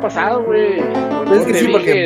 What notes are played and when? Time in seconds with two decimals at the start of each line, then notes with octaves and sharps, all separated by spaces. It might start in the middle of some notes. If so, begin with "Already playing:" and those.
Already playing: A1
0.15 A2
0.47 F#3
0.78 A2 B3
0.95 C4
1.11 A2 D4
1.26 D4
1.42 F3 B3
1.64 A#3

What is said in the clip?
pasado, güey. Por- Pues es que sí, porque,